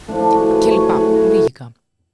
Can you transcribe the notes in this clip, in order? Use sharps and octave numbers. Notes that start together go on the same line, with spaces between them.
A2 F3 D4
D4
F#4
G#4
B4
B4
C#5
B4
A2 F#3 G#4
F#4
G#4